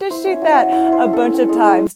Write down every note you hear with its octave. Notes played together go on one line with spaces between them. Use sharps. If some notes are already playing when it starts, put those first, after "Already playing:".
E4 C5
C#4 C#5
F#3
E4 D#5
E4 C#5
E4 C5
C#4
A4
C#4
C4
G#3
G#3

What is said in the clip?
to shoot that a bunch of times